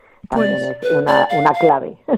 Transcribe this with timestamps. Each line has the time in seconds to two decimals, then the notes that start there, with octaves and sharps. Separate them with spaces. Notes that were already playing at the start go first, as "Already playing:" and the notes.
0.36 D5
0.83 B4
1.07 D5
1.30 F5
1.54 F5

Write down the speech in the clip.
también pues, es una, una clave.